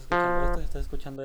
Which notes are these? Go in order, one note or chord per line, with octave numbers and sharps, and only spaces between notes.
F3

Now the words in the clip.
escuchando esto. Si estás escuchando